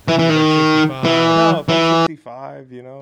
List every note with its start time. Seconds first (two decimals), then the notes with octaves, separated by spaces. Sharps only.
0.08 E3
0.19 E3
0.30 D#3
1.04 E3
1.69 E3